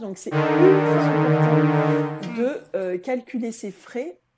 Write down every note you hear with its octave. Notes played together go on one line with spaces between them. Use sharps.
D3 D#3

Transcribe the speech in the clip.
Donc c'est ultra important hmm. de euh, calculer ses frais